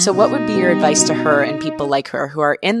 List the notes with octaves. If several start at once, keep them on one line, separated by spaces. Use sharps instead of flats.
B2 D#4
G3 B3
B2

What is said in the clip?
So, what would be your advice to her and people like her who are in